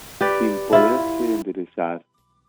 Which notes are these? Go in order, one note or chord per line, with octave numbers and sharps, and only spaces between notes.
G4 B4 D5
E4 F4